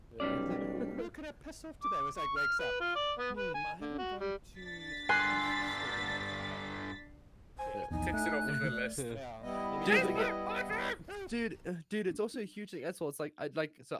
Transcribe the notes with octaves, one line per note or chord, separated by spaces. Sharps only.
B1 G3 C#4 D5
D6
C#6
F6
B4
F4
D5
B3
B4
G#5
D3
F#4
G3
D4 A6 B6
G2 D3 G#5 C6 F#6 C7
C5 G#5
A#1 E2 D#4
A3 F#6
D5
G3 B3 E4 D#5